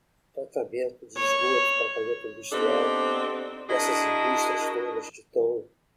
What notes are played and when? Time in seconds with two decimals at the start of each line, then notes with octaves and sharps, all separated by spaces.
1.17 C#5
2.52 B3 C4 D4 D#4 G4 A4
3.69 D4 E4 F#4 G#4 A#4 D#5